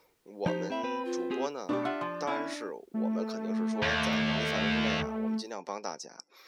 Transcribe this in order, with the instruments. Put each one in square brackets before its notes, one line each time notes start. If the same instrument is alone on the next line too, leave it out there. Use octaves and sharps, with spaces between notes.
[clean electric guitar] F3 D#4 G4 [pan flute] C5
[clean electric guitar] C4 E5 [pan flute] B5
[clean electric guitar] C4 B4
[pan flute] F4
[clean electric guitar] C4 G4 G#4
[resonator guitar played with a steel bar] B2 A3 G4 [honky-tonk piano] D4
[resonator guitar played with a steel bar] F4 E5 F#5
F3
C#4 E4
[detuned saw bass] A3
[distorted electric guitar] D#2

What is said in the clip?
我们主播呢，当然是我们肯定是说在能力范围之内啊，我们尽量帮大家，